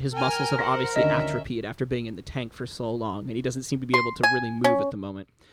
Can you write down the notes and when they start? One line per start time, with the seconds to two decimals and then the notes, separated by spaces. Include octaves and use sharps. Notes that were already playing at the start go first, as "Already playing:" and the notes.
0.14 A#4 G5 G#5 F6
0.59 C5 F#5 A#6
0.96 D2 D3 D#3 C#4 D#5 E5
3.94 C6
4.23 G#5
4.64 C#4